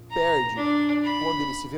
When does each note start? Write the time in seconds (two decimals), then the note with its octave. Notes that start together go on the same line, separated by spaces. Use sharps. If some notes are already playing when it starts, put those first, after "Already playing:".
0.10 A#5
0.56 D4
1.04 B5